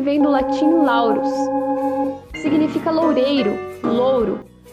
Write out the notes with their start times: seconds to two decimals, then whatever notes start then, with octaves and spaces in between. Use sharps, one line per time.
0.21 C#4 C5 G#5
2.33 D#3 C7 F7
2.45 A#2 D3 F#3 A3 C#4
3.01 B3 C#4 C5 D5 D#5 B5
3.37 F#4 D5 C7 E7
3.84 B2 D3 G#3 F4 G4 D6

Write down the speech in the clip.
vem do latim laurus, que significa loureiro, louro,